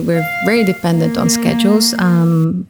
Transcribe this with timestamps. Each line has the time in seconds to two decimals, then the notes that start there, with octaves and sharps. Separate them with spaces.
0.14 F5
0.90 A#3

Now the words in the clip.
we're very dependent on schedules. Um,